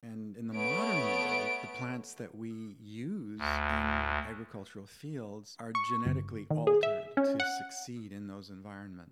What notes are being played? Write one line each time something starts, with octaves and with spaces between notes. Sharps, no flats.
A3 B3 C#5 D7
D2
C#6
G1
D#3
G#4
E5
C#4
F#5